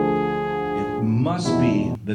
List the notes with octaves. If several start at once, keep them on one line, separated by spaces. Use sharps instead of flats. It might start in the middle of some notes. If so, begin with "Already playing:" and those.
Already playing: D2 D3 F3 A3 G#4
F1 E2 B2 E4